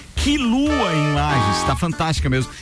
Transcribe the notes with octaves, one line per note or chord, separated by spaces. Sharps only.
A4 D5 D#5
F2 D#4 G4 G#5 C#6